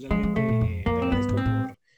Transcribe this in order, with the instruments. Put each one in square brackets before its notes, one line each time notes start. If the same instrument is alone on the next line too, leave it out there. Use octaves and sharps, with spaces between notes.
[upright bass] F3 [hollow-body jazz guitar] G#3
[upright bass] F3
[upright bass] C3 [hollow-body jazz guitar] A3
[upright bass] A#2
F2
[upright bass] F2 [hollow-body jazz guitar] A#3
[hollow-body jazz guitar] C4
[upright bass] G2 [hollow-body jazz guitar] B3
[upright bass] G#2
[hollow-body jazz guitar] C4
[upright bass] A2